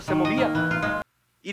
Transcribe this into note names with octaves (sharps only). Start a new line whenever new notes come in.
D#3
D#5
A#3
E3
F4
G#3